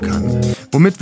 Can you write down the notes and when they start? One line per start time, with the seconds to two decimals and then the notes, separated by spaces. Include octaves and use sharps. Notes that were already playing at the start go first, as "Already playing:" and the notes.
Already playing: E1
0.22 B2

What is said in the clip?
kann, womit